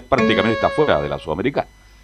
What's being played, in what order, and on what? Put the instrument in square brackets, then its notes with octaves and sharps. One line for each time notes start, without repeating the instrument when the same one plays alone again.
[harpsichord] A3 [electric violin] C#5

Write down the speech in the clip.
prácticamente está fuera de la Sudamericana.